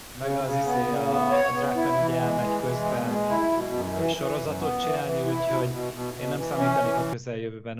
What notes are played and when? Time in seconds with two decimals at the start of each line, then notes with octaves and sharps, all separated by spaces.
0.22 C#3
0.44 C#3
0.66 B3
0.88 C#3
1.10 B3
1.32 C#5
1.54 B3
1.76 E4
1.98 E3
2.20 G#3
2.41 E3
2.63 G#3
2.85 B2
3.07 G#3
3.30 E4
3.51 B2
3.74 F#2
3.95 E3
4.16 E3
4.39 F#2
4.61 B3
4.83 E3
5.04 E3
5.26 E4
5.48 B2
5.70 B2
5.93 B2
6.14 B2
6.36 E3
6.58 C#4
6.80 E3